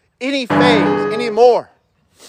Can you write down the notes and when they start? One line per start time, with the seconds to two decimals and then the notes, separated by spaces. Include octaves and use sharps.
0.50 G1 G2 E3 D4 E4 G#5
0.86 G#4